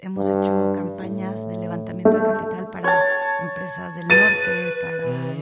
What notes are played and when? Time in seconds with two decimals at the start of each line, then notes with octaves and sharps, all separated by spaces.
0.17 G2
1.00 A2
2.05 A3
2.84 C#5 A5
4.10 B4 A6 D#7